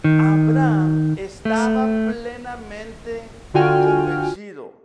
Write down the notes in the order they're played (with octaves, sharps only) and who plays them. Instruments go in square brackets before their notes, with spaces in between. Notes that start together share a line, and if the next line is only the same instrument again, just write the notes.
[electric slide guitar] D#3
A3
[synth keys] D3 F4 F#4 G5 G#5 F6